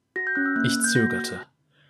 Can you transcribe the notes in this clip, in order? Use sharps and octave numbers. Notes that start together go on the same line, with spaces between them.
F#4 A#6
G6
C#4 F#6
E6
A#3 F#6
A#3
G6
F#4 A#6